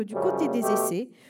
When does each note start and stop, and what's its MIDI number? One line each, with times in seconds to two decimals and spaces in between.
0.13 0.55 42
0.13 0.55 49
0.13 0.55 53
0.13 0.55 55
0.61 0.86 47
0.61 0.86 57
0.61 0.86 67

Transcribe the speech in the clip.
du côté des essais,